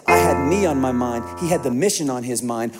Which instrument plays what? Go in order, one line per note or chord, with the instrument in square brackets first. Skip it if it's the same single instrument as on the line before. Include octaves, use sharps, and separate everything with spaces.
[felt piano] F2 A4 F5 C7 D#7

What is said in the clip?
I had me on my mind. He had the mission on his mind.